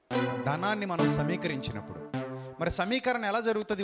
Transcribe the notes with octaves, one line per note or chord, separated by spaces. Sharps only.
B2 C4 B4
D3 A3 D4
C3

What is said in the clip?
ధనాన్ని మనం సమీకరించినప్పుడు. మరి సమీకరణ ఎలా జరుగుతుంది?